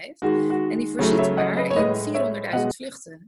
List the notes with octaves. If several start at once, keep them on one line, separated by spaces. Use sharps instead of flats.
D#3 G#3 F#4
F#4
C#3 F#3 A3 A4 C#5
C#5 E5
D#5 F#5
B4 D#5
C#5
A2 G#3 B4 D#5
C#5 E5
B2 G#3 D#5 F#5